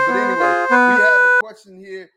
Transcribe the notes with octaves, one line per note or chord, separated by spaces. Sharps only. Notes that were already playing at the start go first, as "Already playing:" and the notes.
Already playing: C5
B3
F4 G#4
B3 B4